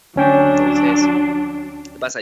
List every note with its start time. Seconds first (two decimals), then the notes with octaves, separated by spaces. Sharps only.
0.16 D2 F#3 C#4 D4 G5